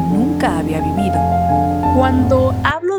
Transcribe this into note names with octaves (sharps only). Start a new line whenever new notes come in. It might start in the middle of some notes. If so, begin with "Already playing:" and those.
Already playing: F1 F2 G#5
D3
F1
F1 G#5
F5
F2 G#5
F5
D3 G#5
F1 A5
G#1